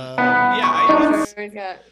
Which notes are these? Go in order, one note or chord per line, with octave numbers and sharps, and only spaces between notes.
B3
C#6
D4 D#4